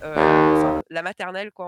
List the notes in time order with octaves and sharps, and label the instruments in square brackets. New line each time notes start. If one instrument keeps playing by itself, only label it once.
[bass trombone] D#2